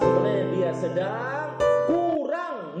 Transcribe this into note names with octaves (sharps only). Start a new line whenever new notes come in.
C3 E3 A4 C5
B4 D5